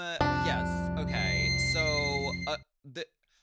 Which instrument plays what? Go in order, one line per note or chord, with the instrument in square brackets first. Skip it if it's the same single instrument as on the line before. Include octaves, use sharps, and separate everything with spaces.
[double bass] C2 [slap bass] F2 C3 F3 [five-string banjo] D4
[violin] C7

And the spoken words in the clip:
uh, Yes. Okay. So, uh, the